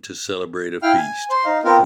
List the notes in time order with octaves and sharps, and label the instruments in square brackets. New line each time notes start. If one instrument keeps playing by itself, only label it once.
[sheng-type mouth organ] E4 F5 G5 F6
G#5
C5 C6
D#4 F5
B3 C4 F4 A#4